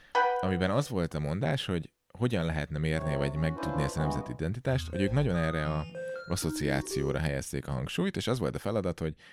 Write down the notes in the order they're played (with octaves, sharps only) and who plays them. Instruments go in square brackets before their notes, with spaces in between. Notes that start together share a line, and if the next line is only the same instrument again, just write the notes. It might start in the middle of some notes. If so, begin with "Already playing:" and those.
[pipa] B4 F#5 G5 B5
[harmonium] C3 C#5
C#4 F#4
C#4 D4 E4 F4 B4 C5
G2 E3 G#3 B3 F#4
[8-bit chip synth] E2
C5
G#1
D#6
E3
C5
F6
D#4
F#4
G4